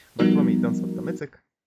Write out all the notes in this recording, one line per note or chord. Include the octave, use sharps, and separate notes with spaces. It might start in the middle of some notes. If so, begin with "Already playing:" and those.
F3 G3 B3 D#4 F#4 A#4